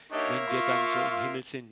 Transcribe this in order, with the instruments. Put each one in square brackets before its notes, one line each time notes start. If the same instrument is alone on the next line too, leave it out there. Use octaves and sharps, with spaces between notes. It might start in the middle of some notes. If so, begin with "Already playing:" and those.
[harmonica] A#3 E5 [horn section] D4 D#4 G4 [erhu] C#5
[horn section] F4 [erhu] C#6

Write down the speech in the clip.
wenn wir dann so im Himmel sind.